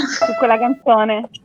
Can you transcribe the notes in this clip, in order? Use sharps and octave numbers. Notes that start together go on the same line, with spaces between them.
E5